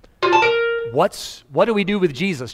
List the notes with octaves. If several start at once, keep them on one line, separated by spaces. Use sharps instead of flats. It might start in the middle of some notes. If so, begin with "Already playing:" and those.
F4
A5
A#4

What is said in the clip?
What's, what do we do with Jesus?